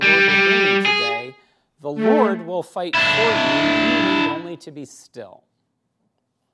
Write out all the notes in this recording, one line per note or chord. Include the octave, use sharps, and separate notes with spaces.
G3
G3
G#4
A3
D4 E4